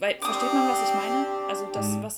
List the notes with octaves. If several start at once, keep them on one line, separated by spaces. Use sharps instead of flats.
C4 D4 G4 D6 D#6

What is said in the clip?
weil, versteht man, was ich meine? Also, das, mhm. was